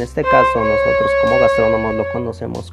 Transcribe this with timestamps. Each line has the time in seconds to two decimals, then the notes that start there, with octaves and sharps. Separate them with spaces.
0.24 C5
0.59 C#5